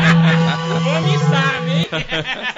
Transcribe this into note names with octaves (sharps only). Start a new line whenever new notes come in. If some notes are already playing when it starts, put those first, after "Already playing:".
Already playing: E3
E3
D3
E3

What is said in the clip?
o homem sabe, hein?